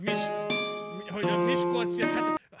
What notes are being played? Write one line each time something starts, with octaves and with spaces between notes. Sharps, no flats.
G#3
D6
F3
D#4